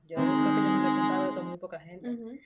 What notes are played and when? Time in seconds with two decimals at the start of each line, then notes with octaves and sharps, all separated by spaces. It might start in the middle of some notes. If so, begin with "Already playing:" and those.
0.17 D#3 G#3 C4